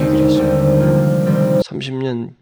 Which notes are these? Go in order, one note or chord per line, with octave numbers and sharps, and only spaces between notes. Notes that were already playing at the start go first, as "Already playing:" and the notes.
Already playing: D#2 D3 G#3 C4 D#4
D#2 D3 G3 C4
C3 F3 A#3 F4
C3 D#3 G3 C4